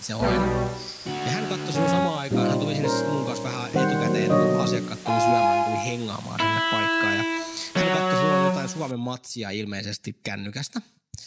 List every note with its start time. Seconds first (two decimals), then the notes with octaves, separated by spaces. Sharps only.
0.20 B1 B2 G3
1.06 D3 F#4
1.75 F2 A#3 C#4
2.31 A#2 G3 C4 D#4 F4
2.83 C#4 A#4 C5
3.74 D#3 G3 C4 C5 F#5
4.05 F#3 A#3
4.30 B2 D3 F#3 D4 C#5 D#5
4.62 F#3
5.06 F4 G#5
6.40 E4
7.77 F#3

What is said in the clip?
se on aina. Ja hän katsoi silloin samaan aikaan, hän tuli sinne siis mun kanssa vähän etukäteen ennen kuin asiakkaat tuli syömään, hän tuli hengaamaan sinne paikkaan. Ja hän katsoi silloin jotain Suomen matsia ilmeisesti kännykästä.